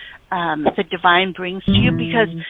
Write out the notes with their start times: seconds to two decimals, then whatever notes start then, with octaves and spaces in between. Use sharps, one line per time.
1.68 G3
1.73 G#2
1.79 B2
1.84 E3